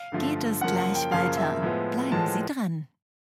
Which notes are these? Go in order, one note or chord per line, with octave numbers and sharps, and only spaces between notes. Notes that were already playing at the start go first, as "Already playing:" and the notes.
Already playing: F5
G2 D3 F3 A3
F#2 C#3 F3 A#3 F#5
F#5
G5
F#2 C#3 F3 A#3 F5
E5
A2 F3 G#3 B3
A2 F3 G#3 B3 A5